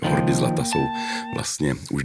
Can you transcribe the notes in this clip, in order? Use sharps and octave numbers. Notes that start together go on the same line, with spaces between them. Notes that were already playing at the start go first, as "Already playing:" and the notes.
D#3 F3 A#3 G5
A5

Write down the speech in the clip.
hordy zlata jsou vlastně už